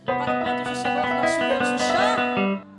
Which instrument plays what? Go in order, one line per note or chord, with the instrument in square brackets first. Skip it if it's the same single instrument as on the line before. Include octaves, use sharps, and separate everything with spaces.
[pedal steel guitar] B3 [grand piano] C5
[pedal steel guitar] B3 [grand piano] D#5
[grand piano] E5
[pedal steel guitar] B3 [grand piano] F#5
[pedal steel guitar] B3 [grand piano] F#5
[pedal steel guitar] B3 [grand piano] G5
[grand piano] F#5
[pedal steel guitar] B3
[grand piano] E5
[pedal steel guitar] E4 [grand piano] D#5
[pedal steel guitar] B3
[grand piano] C5
[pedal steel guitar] B3
[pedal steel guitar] B3 [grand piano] D#5
[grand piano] E5
[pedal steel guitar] B3 [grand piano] D#5
[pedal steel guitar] B3
G3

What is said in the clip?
para quantos o Senhor nosso Deus o chá,